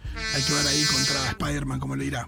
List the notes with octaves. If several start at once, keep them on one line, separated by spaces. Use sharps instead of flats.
A3